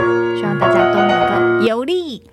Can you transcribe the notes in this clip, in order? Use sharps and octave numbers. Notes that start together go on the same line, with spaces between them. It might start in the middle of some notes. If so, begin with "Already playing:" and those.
Already playing: A#2 A#4 C#5
A#2 C#5 E5
D#5 F#5
D#5 F#5
D#5 F#5
D#5 F#5
A#2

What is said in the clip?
希望大家都能够有力。